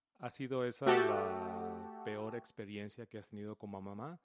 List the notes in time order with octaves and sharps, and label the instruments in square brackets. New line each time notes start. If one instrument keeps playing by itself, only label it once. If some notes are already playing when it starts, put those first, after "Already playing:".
[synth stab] A3 F#4 G4 A4